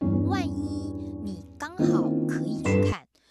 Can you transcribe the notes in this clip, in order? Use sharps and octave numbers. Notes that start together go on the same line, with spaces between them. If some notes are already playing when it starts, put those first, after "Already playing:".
E2 G2 C#4
D#3 A#3 C4 C#4 E4 F4
G2 A4 B4 B6 C7 E7